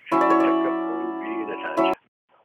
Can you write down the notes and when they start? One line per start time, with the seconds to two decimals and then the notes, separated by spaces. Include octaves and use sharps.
0.11 F#3 C#4 E4 E5
0.21 D5
0.30 C#5
0.40 D5
1.77 F#3 C#4 E4 E5